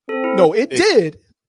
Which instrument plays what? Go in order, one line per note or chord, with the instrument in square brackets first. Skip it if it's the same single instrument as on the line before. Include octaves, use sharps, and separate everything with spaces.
[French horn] C4 [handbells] A4
[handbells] E4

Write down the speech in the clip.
No, it, It- did.